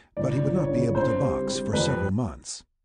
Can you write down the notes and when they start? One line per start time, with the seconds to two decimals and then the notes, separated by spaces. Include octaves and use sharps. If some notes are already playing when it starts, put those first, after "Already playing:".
0.17 G1 D5
0.44 G1
0.56 C#5
0.70 C#3
0.95 C4 C5
1.21 G3
1.47 G3
1.73 F2 B4